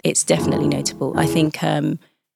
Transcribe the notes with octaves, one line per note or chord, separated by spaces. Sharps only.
G1 F2 E3 G#3
E2 C#3 E3